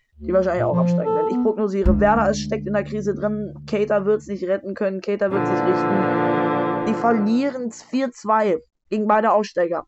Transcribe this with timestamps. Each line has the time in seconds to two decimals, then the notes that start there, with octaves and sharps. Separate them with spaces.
0.15 D2
0.56 A#2
0.72 F3
1.03 A4
1.31 B3
1.85 D2 G#3
5.31 A#2 D3 E3 F3